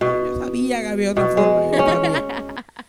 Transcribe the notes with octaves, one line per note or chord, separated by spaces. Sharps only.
B2
B2
G#3
C#4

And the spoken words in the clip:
Pero yo sabía que había otra forma. Yo lo sabía.